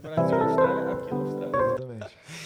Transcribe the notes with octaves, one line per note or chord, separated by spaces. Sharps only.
C3 E3 G3 C4 E4
A#4
A4
C5
B4
D3 G3 B3
C#5
C5